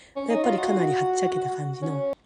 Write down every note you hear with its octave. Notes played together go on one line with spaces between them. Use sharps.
C#4
D#4
F4
F#4
C#4